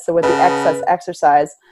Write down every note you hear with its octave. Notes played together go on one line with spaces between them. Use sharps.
C#3 B4 D#5 F#5 A5